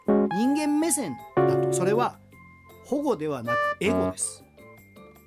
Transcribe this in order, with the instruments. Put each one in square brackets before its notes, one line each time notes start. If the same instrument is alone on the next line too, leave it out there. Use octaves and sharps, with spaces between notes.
[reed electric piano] G#3 C#4 F#4
G#5
C#3 F4 F#4 D5
[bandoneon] D5
F#2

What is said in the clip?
人間目線だとそれは保護ではなくエゴです。